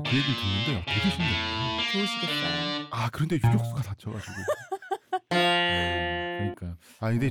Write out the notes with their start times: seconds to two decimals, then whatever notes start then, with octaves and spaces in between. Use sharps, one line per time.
0.05 A#2
0.88 C#3
1.20 A2
1.78 A#3
2.28 D3
3.44 A#2
5.31 F3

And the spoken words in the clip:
어. 그 얘기를 듣는데 어, 되게 신기한 거예요. 좋으시겠어요. 아 그런데 유격수가 다쳐가지고 아, 그러니까 아 근데 어.